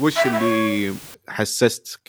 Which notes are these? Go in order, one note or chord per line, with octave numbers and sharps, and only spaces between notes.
E5
G4
E4
C#5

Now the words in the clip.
وش اللي حسست